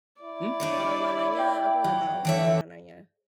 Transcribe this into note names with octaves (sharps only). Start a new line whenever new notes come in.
E4 D5
D4 D#4 C#5
G5
F#3
D3 E3 A4 C#5 E5